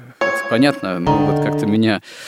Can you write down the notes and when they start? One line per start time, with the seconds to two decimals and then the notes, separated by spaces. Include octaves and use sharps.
0.21 C#5
1.07 D3 D#3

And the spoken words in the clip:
это понятно, но вот как-то меня